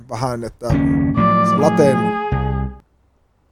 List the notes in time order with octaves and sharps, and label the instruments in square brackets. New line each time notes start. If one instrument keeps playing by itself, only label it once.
[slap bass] F#1 D#2 C#4
[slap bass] A2 F3 F#3 [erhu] D5
[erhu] G#4
[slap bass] C2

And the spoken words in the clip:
vähän, että se lateen